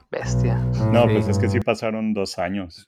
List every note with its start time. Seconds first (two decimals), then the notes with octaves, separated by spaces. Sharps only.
0.23 B1
0.77 A2
1.25 G2